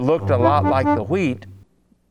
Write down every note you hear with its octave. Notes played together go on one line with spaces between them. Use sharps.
G2
E4
F#2
D4
D4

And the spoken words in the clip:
looked a lot like the wheat,